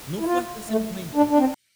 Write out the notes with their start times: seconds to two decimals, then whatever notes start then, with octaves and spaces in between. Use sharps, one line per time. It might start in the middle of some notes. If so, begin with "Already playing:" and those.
0.20 E4
0.25 F4
0.70 A3
1.15 D4
1.30 D4
1.38 C4